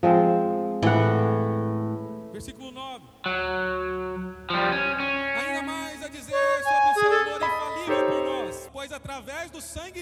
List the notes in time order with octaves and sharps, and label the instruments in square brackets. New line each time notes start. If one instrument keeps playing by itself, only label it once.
[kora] F3 G#3 C4
[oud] A2 [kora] E3 F#5
[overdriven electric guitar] F#3
F3 G3
C#4
C#4
[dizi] C#5
G#5
G#4
A4
[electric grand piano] D#5 B5
D#4 G4 A4 C5 C#5